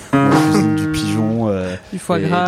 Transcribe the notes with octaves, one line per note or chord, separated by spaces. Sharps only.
C#3
D#3